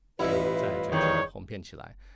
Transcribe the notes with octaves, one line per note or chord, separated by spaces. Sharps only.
A1 G2 E4 F4 B4 D#5
E2 D#3 C#5